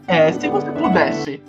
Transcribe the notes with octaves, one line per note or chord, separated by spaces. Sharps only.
A2 E3 B3 D4 F#5
D3 G#3 B3 D4
E3 B3 D4 E5
F#5
E5
D3 A3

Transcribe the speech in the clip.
É, se você pudesse